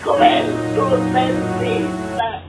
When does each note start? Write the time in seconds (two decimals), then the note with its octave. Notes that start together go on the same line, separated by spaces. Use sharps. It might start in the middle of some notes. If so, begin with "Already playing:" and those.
0.16 A#2 F#3 D#4
1.39 A2 F#3 F#4
1.70 F#4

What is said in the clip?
juventud bendita,